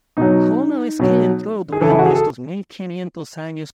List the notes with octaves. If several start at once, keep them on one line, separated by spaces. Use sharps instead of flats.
B2 F#3 D#4
B2 F#3
G#4
C#3 E3 A4
E4
F#4
G#4
A4